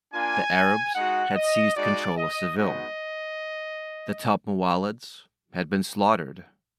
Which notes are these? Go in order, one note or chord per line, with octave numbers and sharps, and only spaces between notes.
A#3 D4 F4 G#5
G#3 D#4 F#4 F#5
D#5
G#3 D#4 F#4 D5
D#5
G#3 B3 D#4 F#4 D#5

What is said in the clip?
The Arabs had seized control of Seville. The top Muwallads had been slaughtered,